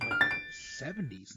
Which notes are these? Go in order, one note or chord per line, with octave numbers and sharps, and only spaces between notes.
D7
F6
A6
D7